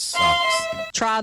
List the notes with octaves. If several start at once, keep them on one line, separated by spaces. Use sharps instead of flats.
F5 C6
E5